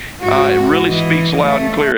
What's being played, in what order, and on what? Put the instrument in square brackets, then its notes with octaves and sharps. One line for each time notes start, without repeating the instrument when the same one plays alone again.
[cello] G#2 F#4
E3 D#5
A3